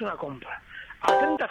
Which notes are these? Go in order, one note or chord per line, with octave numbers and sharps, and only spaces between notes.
G3 C5